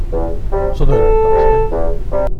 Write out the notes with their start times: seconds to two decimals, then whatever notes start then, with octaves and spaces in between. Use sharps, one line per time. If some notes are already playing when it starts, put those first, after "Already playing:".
0.12 E2
0.52 C3 G3
0.92 E2 A4
1.32 C3 G3
1.72 E2
2.12 C3 G3